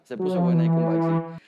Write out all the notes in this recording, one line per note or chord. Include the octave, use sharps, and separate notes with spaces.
F#3
F3
E3